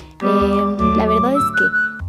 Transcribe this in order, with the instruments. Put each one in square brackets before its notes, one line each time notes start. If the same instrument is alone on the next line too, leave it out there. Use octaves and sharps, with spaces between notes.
[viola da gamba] G3 B3 [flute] D6
[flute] D6
[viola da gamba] F#3 A3 [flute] D6
[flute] D6
E6
F#6
F#6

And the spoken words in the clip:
Eh, la verdad es que